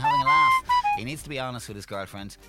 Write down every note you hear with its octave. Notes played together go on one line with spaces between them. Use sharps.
A5
B5
C6
B5
G#5